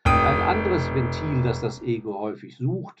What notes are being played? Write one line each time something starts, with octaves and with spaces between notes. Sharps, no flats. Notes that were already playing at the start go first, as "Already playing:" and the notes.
F1 G5 D#6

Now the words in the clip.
ein anderes Ventil, das das Ego häufig sucht.